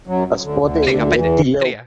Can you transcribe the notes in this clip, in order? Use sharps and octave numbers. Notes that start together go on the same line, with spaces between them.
F#2 F#3
D2 D3
D2 D3
C#3
D2 D3
E2 E3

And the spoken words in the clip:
θα σου πω ότι. 15. Τηλεο,